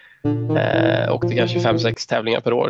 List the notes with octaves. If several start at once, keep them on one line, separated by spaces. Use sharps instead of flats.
A#2 D3
D#3
A#2 E3
A#2 F3
F3
F3
A#2 E3